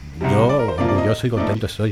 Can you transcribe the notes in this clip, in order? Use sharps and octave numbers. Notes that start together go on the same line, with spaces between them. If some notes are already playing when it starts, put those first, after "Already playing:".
C2 C3 G3
D5
A#4
C5
C3 F3 A#3 F4 D5
D5
D#5
A#2 F3 A3 D#4 D5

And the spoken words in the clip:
yo orgulloso y contento estoy.